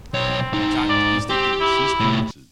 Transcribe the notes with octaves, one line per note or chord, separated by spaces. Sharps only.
B1 C4 C#5
G#2 D#4
D5
C4 G4
E4
A2 C3